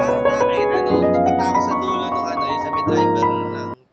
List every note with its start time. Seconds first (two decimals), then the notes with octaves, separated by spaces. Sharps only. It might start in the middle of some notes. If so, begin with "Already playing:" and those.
Already playing: C#2 B2 G#3 B3 C#5
0.08 B4
0.25 C#5
0.40 B4
0.57 G#4
0.73 F#4
0.90 F#2 F3 B3 G#4
1.02 D#5
1.14 F5
1.26 F#5
1.39 A#5
1.55 B5
1.71 C#6
1.88 C#6
2.12 C#6
2.37 C#6
2.49 A#5
2.61 A#5
2.73 C#6
2.86 G#2 F3 A#3
2.97 A#5
3.22 B5